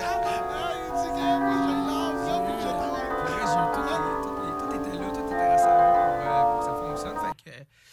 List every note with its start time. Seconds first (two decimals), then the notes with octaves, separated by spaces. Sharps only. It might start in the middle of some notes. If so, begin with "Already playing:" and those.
Already playing: A#2 A3 A#4
0.10 F#4
0.25 B2 G#4
0.57 B2
0.89 C#3
1.20 C#3
1.41 G4
1.51 F#3 G#4
1.67 A4
1.83 D3 G#4
1.99 G4
2.15 F3 F#4
2.31 E4
2.46 A#2 E4
2.63 D4
2.78 D3 C#4
2.94 C4
3.10 D3 B3
3.25 B3
3.41 D3 A#3
3.58 B3
3.73 G3 C#4
3.89 D#4
4.04 A3 D4
4.36 D3 C#4
4.57 C4
4.68 D3 C#4
4.99 A3 C4
5.31 F3 C4
5.58 A#2 B3 C4
5.79 C4
5.94 D3 B3
6.25 D3 A#3
6.57 A2 B3
6.89 A2 C4
7.16 D#4